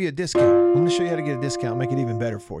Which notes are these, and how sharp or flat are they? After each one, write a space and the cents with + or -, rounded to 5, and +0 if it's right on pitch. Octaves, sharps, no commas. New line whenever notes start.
F4 +0 D5 +30